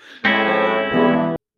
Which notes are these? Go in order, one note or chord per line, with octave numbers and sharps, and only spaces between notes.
A2 G#3 C4 C#4 E4
G2 E3 B3